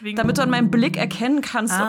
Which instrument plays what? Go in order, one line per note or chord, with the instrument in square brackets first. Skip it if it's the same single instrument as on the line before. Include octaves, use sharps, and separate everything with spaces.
[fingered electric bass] D#3 E3 F#3